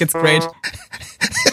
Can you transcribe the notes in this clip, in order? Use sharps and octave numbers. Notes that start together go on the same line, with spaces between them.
E3